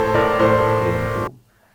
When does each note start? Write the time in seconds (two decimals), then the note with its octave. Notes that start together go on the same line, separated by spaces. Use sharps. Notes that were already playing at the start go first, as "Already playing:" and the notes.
Already playing: A2 A4 C5
0.14 A2 A#4 D5
0.39 A2 A4 C5